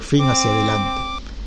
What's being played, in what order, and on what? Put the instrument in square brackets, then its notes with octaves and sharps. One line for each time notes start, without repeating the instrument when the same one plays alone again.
[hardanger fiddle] C4 [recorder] D6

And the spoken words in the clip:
fin hacia adelante.